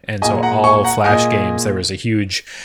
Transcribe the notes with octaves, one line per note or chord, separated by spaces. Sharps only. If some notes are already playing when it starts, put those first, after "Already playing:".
A#2 G#3 D#5 G#5
F#5 A#5
G#5 C#6
F#5 A#5
A#2 G#3 D#5 G#5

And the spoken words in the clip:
And so all flash games there was a huge